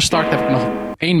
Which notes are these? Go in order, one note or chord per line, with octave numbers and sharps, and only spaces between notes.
A2 C3 G#3 B3 D#5 C6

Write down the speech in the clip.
starten heb ik nog één